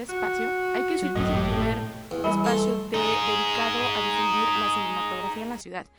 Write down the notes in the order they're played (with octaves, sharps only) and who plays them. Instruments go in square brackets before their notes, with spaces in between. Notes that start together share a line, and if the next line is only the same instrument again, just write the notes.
[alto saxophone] F#4
[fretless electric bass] G#1 F#2 [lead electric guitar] A2 [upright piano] D#5
[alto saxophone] G4
[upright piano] A3
[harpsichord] E2
[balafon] G3 G#5 B5
[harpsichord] A3 A4 C6
[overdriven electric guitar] D#4 G#4